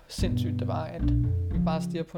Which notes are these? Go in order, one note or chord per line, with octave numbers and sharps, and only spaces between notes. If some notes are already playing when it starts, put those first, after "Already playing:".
G2 B2
A#1 D4
F2
C#3 F3